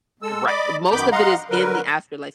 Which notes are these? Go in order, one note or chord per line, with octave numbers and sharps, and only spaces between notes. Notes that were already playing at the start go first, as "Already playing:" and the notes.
G#3 A4 E6
D5 D#5 B5 D6
F#2 D#3 B3 B5 D6 G6
D#5 F5 F#5 A#5 C6
D3 F#3 A#4 B4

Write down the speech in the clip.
Right. Most of it is in the afterlife.